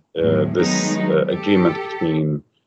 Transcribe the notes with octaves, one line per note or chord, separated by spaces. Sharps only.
E2 A2 F#3 G#3
D#3 F#3 G#3 A3 B3 D#4
G4 A4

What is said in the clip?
this uh, agreement between